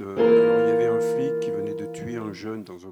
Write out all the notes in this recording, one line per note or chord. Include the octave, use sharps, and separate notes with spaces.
E3 A#3 F4 A#4